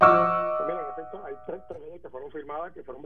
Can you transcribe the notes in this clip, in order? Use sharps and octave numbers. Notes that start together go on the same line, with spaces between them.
D#5 F#5 C#6 D6 E6